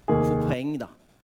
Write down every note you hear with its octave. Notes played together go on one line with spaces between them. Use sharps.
F1 D#2 D#3 A#3 G#4